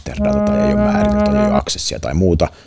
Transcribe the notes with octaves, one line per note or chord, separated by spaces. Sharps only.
G#3